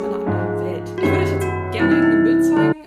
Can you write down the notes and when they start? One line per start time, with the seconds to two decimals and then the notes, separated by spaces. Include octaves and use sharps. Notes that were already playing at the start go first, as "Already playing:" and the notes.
Already playing: F#3 A3 C#4 G#4
0.27 G#2 F3 G#3
0.98 F#4
1.03 F#2 D#3 G#3 B3 E4 G4
1.41 F#4
1.80 C3 E3 G3 B3 E4
1.91 D#4
2.02 E4
2.56 D3 F#3 A3 D4 E4